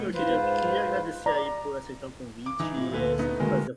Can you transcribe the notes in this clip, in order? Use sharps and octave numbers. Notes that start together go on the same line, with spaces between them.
G#2 F4 B4 C5
D5 A#5
D6
E3 D#4
A2 F3
D2 A#2 A4 B4
A3 B3 D#4
B2 D3 D#3 G#3 A#3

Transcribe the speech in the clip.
Não, querido, queria agradecer aí por aceitar o convite. É sempre um prazer